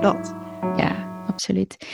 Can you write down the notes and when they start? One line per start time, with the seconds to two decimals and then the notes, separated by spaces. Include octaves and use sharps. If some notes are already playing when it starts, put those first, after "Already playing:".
Already playing: G#2 F#3 E4
0.63 F#3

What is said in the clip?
Dat. Ja, absoluut.